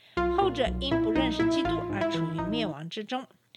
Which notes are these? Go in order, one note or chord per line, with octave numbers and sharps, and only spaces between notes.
B1 F4
A#2
B1
A#2 E4
B1 D#4
A#2 E4
A1 F4
G#2
E4
E3
A1 D#4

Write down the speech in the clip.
后者因不认识基督而处于灭亡之中。